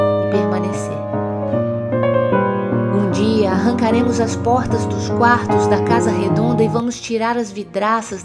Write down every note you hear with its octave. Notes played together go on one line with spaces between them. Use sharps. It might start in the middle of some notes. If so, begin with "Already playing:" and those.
Already playing: G#2 D5
G#3
G#2
G#2
C#5
A#2 D5
A#2 C5
C#5
C5
G3 B4
A#2
F#2
G3
F#2 A#4
F#2
G#2
G#3
G#2 G#4
F3
D#3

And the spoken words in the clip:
e permanecer. Um dia arrancaremos as portas dos quartos da casa redonda e vamos tirar as vidraças